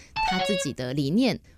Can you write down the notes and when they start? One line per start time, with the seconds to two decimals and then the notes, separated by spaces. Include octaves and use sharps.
0.17 A5
0.28 F#5
0.39 C#5